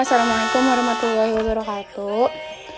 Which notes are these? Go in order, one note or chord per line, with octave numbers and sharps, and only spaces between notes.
F#4 A4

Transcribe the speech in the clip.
Assalamualaikum warahmatullahi wabarakatuh.